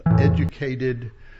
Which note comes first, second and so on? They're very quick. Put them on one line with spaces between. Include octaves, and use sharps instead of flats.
E3 A2 F2